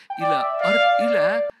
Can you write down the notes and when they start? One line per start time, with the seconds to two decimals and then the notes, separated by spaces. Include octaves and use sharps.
0.10 G5
0.22 D5
0.36 E5
0.61 D5 F5
1.01 D5